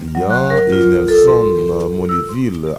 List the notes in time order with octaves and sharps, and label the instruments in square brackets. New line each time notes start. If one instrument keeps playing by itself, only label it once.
[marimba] F#3
F#6
A#4
F4
A4
C6
E6